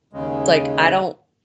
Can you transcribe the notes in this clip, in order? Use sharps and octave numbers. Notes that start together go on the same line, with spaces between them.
D#2 C#3 G#3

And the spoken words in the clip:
It's like i don't